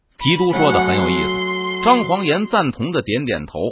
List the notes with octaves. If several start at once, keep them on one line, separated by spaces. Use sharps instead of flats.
B5
F#3 A3 C#4 F#5
C6